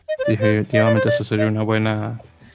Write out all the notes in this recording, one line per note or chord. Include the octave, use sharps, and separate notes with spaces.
D#5
C5
D5
C5
D#5
D5
C5
D5
D#5